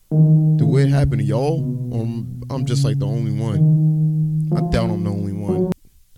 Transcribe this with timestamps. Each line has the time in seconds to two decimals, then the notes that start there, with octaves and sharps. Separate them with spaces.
0.11 D#3
0.60 C#3
1.58 B2
2.55 C#3
3.53 D#3
4.52 F3
5.49 F#3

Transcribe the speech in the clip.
Do it happen to y'all, or I'm just like the only one? I doubt I'm the only one.